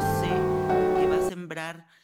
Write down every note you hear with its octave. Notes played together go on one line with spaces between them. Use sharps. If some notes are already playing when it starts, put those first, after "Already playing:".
Already playing: G2 D#3 A3 C4 G4
F#4
F#3 A3 D#4 F#4 A4
F#4